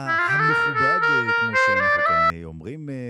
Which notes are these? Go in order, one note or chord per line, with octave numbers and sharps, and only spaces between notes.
E4
F4
G4
A4
A#4
A4
A#4
A#4
C5
C5
D5
D5
E5